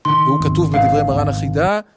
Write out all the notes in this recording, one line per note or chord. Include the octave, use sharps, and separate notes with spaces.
D#3 C6
G#1
G#2 F5
G#1
D#3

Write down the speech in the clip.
והוא כתוב בדברי מרן החידה,